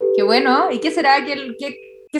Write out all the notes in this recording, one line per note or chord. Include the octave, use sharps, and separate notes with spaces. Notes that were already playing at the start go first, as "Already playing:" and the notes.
G4 A4 B4